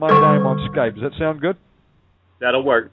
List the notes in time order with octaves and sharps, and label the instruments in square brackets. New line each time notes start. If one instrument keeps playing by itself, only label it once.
[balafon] D3 G3 A4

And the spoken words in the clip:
my dime on Skype. Does that sound good? That'll work.